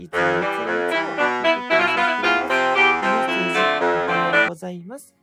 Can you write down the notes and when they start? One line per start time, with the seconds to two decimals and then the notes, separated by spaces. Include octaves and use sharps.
0.13 F2
0.40 E3 G3
0.66 F2
0.92 E3 G3 E4
1.18 B2 D4
1.44 B3 E4
1.70 B2 E4
1.79 F4
1.87 E4
1.96 B3 F4
2.05 E4
2.23 E2 F4
2.49 C3 F3 C4
2.75 E2 G4
3.01 C3 F3 C4
3.27 F2 E4
3.53 D3 F3 A3 C4
3.80 F2
4.06 D3 F3 A3 C4
4.32 A2 D4